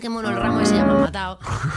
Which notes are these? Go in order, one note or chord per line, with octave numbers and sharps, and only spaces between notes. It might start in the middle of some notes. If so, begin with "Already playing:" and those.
A#2
A#1
G#3
C#4